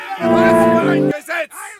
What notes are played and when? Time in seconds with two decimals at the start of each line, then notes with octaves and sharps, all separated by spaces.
0.20 A#2 F3 A3 E4
0.80 D3 G3 C4